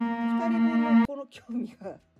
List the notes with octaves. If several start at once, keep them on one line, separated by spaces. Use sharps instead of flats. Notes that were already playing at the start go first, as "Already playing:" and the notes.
Already playing: A#3
A#3